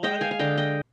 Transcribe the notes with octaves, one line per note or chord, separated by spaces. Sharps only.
G#3 D#5 G5
F5 G#5
F5
D3 D#5 G5
D#5 G5